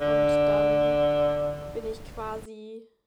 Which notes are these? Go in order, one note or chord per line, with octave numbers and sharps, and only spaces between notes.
D3